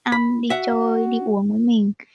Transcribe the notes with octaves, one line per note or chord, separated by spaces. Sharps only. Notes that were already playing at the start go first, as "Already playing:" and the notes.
B5
F#4 E5 F#5